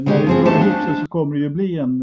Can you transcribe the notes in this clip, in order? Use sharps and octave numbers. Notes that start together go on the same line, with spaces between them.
C#3 G#3 C#4 G4 G#4
F3 C4 G#4
A3 C#4 G4 D#5 F5 A5
D4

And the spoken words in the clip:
när det drar ihop sig så kommer det ju bli en...